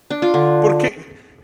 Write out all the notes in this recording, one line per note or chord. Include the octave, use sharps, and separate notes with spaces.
D4
F4
D3